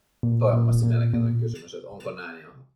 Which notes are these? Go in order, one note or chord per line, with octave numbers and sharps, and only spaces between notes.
A#2
A#2
A#2
A#2